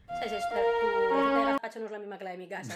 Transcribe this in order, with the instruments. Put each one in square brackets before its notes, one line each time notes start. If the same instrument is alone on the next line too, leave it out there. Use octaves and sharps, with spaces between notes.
[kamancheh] F5
A#4
C#4